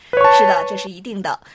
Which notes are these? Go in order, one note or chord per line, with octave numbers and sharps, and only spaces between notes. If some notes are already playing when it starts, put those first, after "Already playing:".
B4 C#5 A5 C#6